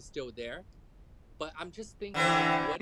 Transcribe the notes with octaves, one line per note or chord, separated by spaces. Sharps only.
D3 E3 C4